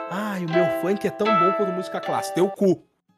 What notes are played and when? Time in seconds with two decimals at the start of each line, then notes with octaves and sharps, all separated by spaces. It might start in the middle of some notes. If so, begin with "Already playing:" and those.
Already playing: E4 A4 C5
0.48 E4 G4 C5
1.25 E4 A4 D5 E5
2.03 G4 D5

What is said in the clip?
Ah, e o meu funk é tão bom quanto música clássica. Teu cu.